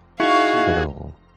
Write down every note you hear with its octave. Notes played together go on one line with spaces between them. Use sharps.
D#4 E4 F#4 G#4 F5 C#6